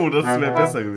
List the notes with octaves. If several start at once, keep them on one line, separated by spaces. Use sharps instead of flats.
B2
B2
E4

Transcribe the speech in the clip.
Oh, das wäre besser gewesen.